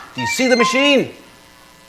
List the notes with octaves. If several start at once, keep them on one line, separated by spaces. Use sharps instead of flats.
A#5
D7
C7
C7
C6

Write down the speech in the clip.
Do you see the machine?